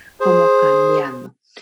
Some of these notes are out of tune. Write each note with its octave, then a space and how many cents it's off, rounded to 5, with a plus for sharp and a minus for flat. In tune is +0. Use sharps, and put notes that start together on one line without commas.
G#4 +0 C5 +10